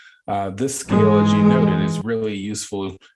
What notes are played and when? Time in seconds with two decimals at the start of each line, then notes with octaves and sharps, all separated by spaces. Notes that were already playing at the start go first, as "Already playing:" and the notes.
0.87 G#2 E3 G#3